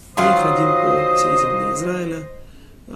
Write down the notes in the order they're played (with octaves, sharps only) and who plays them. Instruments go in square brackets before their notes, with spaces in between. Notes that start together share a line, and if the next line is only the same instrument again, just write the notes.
[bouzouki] D#3 F#3 F4 [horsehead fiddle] C5 D#5 [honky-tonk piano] F5 C6 [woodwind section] D#6